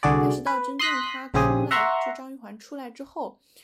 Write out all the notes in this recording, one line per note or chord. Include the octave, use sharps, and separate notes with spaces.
C2 D3 F#4 G#4 D5
B4
C6 D#6 F#6 A#6 B6
A#1 C#3 C4 G4 G#4 D#6
E5 F#5 A#5 C6 C#6